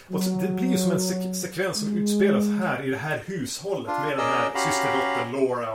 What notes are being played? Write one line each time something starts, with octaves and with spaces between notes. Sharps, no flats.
F#3
G#3
D4 F4
C#4 G#4 A#4 D5 D#5 E6
C#4 F#4 G4 F5 A#5 B5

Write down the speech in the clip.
och det blir ju som en sek sekvens som utspelas här i det här hushållet med den här systerdottern Laura